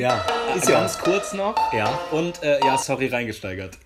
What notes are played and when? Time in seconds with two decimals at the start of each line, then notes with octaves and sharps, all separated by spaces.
0.10 E5
0.28 A#3
0.67 E5
1.05 D#5
1.57 A5
1.86 F3
2.62 A#5